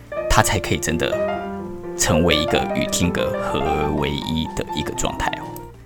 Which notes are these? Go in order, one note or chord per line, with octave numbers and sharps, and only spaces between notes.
D5
F3 D#5
F3 D5
F3
F3
G3 D#5
F5
G3
F3
F3
F3 C5
F3 D5
F5
G3 G5
D#5
G3
D5
G3 A4
C5
G3
D5
G3 A5
F5
G5
G3
A5
G3 A#5
G3 A#5
F3 A5
F3 A5
C3 A5
A#5
D#3
A5
F3 A#5